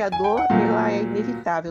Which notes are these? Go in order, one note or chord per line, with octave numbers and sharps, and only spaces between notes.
G#5
G5
F#5
A#2 F#3 A3 F5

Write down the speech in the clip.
a dor ela é inevitável,